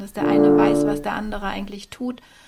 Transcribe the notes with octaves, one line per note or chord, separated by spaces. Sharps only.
A#2 D3